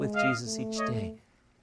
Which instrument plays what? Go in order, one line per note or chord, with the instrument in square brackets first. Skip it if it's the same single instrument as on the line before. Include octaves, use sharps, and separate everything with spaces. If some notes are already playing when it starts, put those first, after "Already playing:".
Already playing: [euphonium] G#3
[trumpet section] D#5 F5
[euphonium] A3
[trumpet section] C#5 D#5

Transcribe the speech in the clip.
with Jesus each day